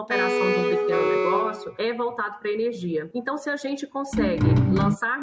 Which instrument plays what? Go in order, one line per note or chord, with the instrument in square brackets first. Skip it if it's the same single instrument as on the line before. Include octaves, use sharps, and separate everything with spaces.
[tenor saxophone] B3 [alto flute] G#4
[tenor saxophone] F#3
[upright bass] A3 D4
B1 G2
G3 C#4
D#3 G#3